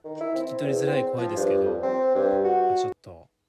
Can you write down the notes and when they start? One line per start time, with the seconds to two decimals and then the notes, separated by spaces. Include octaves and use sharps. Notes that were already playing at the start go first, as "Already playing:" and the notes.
0.04 D#3
0.20 E4
0.35 C4
0.63 E2
0.87 C4
1.17 F3
1.37 G2
1.63 F2
1.83 C4
2.15 G2
2.44 F#4